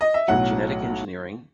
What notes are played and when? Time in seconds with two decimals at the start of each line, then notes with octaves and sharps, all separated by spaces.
0.01 D#5
0.14 E5
0.28 B1 A2 F#3 F#5